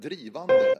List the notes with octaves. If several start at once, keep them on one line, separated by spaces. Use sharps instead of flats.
C5